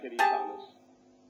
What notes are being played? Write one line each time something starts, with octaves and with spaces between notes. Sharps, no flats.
G4 G#4 A5